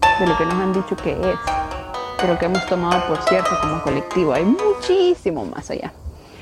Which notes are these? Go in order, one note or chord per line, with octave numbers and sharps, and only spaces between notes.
F#3 A5
A#3
D#3
D#3
F#3
A#3
D#3 G5
F#3
B3
C3 F#5
D#3
F5
F#3
F3 F#5
G#3
E5
D3
D#5
D3
F3
G#3
F#3
B3
B2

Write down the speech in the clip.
de lo que nos han dicho que es, de lo que hemos tomado por cierto como colectivo. Hay muchísimo más allá.